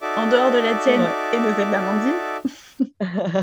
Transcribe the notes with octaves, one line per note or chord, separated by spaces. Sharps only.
D#4 F#4 A4 D5 E5 D6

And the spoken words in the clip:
en dehors de la tienne et de celle d'Amandine.